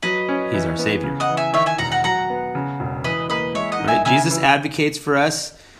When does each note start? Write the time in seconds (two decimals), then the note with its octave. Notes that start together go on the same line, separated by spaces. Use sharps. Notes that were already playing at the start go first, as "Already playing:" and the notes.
0.03 F#3 B4 D#5
0.29 C#4
0.54 E3
0.79 B3
1.04 C#3
1.20 D#5 F#5
1.29 E3
1.37 E5 G#5
1.53 D#3 C#5 E5
1.66 E5 G#5
1.78 E1 F#5 A#5
1.91 F#5 A#5
2.04 F#3 F#5 A#5
2.30 B3
2.55 C#3
2.80 E1
3.04 E3 B4 D#5
3.29 A#3 B4 D#5
3.55 G#3 C#5 E5
3.72 D#5 F#5
3.79 D#4
3.88 E5 G#5
4.05 C#3 E5 G#5
4.30 E3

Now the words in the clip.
he's our Savior. Right? Jesus advocates for us.